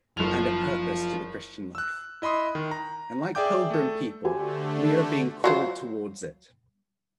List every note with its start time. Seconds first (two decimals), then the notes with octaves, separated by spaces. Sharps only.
0.17 F#1 F3 F7
1.75 E6 F#6
2.22 E4 D#5 B5 C6 D#6
2.55 D#3
2.71 A#5
3.35 G#4 D5 E5 G5 D6 G6
3.70 A3 A4
4.25 D3 A3 G4 C5 G#5
5.44 F#3 F4 C5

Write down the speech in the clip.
and a purpose to the Christian life. And like pilgrim people, we are being called towards it.